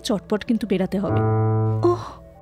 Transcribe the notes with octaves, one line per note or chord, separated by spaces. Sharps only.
A2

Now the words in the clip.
চটপট কিন্তু বেরাতে হবে। ওহ।